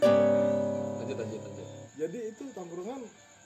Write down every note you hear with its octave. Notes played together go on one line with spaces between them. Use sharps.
G#2 C#3 B3 G4 C#5 D5